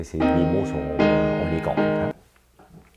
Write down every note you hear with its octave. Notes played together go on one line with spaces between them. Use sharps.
D#3 C4 D#4
D#3 G#3 D#4
D#3 G#3 D#4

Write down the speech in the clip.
les mots, euh, on les compte. Hein?